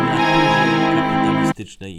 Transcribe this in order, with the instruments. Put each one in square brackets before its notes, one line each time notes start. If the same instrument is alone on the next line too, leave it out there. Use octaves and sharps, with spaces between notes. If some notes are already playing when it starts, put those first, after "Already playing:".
Already playing: [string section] D#3 G#3 C4 E4
G#5 A#5